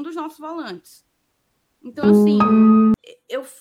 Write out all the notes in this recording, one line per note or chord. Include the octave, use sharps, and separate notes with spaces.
G#3
A3 D#6